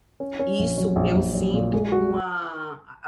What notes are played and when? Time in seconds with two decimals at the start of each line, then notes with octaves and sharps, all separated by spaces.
0.20 C#4
0.39 C#4
0.59 A#1
0.78 F#3
0.96 A#1
1.15 A#1
1.35 F#3
1.54 A#2
1.73 G#3
1.92 F#4